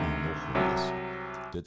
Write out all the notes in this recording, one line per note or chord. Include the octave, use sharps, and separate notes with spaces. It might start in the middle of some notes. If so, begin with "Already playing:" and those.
Already playing: D2 C3 D#3
C2 C3 F#3